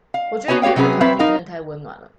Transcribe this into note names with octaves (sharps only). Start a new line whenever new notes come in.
F5
B3 F#4 G4 B4 C#5 G#5
F#4 G4 C#5 F5 G5
C3 F#3 C#4 G#4 B4
F#3 C4 B4 E5
D#4 A#4 F5